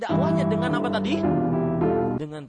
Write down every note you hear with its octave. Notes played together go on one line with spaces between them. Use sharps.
A1 G2 E3 G3 E4
G1 G2 D3 G3
E4
E1 E2 C3 E3 D4 F4
E4 G4
B1 B2 G3 F4 A4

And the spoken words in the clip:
dakwahnya dengan apa tadi? Dengan